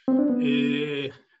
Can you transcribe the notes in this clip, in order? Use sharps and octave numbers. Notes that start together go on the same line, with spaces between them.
C4
D4
B3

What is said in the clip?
Eh,